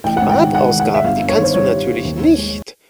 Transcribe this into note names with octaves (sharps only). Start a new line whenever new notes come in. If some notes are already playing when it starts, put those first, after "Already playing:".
A1 G5
F#5
G#2
G5
D#3
G#3 F#5
D#3
F#5
G#3
E5
G1 F5
G2
C#5
D#3 C5
G1 C#5
G3
G3
D#2
D#2
G#3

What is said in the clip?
Privatausgaben, die kannst du natürlich nicht